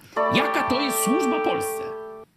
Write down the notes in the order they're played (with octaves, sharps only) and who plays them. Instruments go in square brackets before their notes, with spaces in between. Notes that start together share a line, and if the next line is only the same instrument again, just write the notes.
[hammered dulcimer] A3 D5 B5 [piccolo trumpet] G4